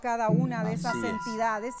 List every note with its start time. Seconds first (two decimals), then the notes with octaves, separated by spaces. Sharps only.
0.29 D#3 F3
0.89 B5 F6